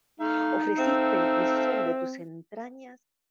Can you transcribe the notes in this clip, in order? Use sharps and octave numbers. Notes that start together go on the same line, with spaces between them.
A3 D#4 F5
C4 A4 E5 F5